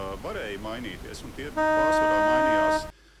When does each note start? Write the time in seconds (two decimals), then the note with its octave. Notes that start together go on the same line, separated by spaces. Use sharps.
1.57 D#4